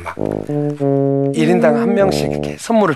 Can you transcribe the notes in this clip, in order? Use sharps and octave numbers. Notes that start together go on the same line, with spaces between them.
G#1
D3
C#3
A#3
D2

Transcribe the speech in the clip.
막 1인당 한 명씩 이렇게 선물을